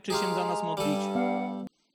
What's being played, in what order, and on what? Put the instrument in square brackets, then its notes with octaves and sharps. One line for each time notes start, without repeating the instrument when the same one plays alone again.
[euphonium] G#3 [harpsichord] F4 G4 G#4 [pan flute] A#5
[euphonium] G2 [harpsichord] G3 A4 [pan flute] G#5
[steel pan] B3 F5 [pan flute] F#5